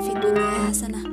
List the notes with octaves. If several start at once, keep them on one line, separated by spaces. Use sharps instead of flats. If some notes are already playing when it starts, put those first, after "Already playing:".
Already playing: G4
G#2
G#3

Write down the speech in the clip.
fid dunya hasanah